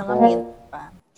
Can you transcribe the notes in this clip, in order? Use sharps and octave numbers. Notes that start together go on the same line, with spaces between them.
B2
A#3
A#2